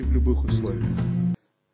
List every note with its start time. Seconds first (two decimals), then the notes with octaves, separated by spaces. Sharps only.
0.03 C#2
0.48 A2 F4
0.81 B1 F2
0.97 B2 F3